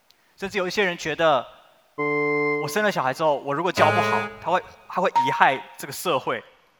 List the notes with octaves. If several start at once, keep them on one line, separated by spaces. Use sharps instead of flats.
D3 C6
A2 G#3 E4
A#5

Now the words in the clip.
甚至有一些人觉得。我生了小孩之后，我如果教不好，他会他会贻害这个社会，